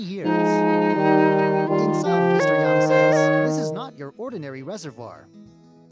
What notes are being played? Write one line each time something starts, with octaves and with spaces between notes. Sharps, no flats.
F3 G#3 D#4
D#3 G3
D#3 G3 F4
F3 G4
D#3 C#5
C5
C5
D#5
C#5